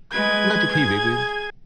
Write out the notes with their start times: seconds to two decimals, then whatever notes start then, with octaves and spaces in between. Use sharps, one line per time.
0.12 G#3 B4 G#6
0.70 G#4